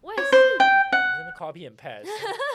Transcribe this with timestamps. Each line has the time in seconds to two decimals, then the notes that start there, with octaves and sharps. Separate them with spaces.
0.17 C#5
0.32 C5
0.60 G5
0.92 F#5